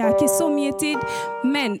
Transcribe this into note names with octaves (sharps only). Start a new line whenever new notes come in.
G3
A#4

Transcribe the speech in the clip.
jeg har ikke så mye tid, men